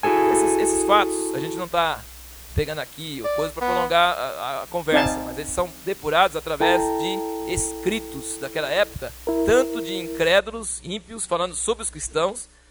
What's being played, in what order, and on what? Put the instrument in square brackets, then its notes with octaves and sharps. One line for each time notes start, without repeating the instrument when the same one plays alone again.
[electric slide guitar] E4 F#4 G#4 A4 G#5
[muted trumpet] D5
B3
[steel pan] C4 D#4 D5 F5 G#5 A5
[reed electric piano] E4 A4 G5 A5 A#5
E4 A#4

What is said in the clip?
esses, esses fatos a gente não está pegando aqui coisa para prolongar a, a, conversa, mas eles são depurados através de escritos daquela época, tanto de incrédulos, ímpios, falando sobre os cristãos,